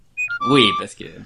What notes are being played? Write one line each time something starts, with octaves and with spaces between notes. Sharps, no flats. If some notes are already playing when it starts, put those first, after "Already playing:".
D#7
F6
D6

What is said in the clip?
Oui, parce que...